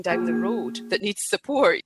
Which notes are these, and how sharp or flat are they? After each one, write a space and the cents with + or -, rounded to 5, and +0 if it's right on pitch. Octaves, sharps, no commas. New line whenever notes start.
A#3 +0 F4 +40 G#4 -15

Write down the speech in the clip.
down the road that needs support.